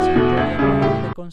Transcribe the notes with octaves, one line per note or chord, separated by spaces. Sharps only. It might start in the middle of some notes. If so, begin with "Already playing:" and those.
Already playing: E2 F#4
B2 A3
D2
C#3 G3
A2 G4